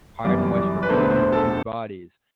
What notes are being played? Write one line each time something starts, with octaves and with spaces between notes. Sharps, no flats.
G1 F#2 E3 G3 D5
B4
E1 E2 D3 A3 C5
C5
A4